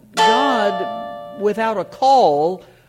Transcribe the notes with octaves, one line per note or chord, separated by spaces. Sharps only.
A4 D5 E5 F5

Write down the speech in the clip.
God without a call